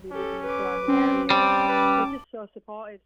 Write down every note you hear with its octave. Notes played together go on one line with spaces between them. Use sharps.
C#4 G4 A4
B4 D6
C4 C#4
G3 C4 A5 D6
B4